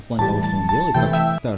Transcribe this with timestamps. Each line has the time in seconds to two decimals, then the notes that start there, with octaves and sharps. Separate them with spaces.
0.19 A2 E3 G3 A5
0.44 A5
0.69 A5
0.94 C3 E3 A3 G5
1.13 E5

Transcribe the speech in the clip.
в плане того, что он делает, как та